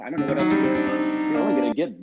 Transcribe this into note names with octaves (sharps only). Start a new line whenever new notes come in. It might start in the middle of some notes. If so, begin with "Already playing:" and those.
D3
D#3
F#3 D#4
G3
C4
D4
C4 D#4
A#3 D4